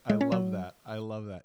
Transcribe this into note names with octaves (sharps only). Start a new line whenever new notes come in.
G#3
C#4
F#3